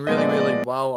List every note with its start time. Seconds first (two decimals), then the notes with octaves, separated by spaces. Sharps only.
0.07 A#2 F3 G#3 B3 D#5
0.18 D5
0.29 D5
0.40 D5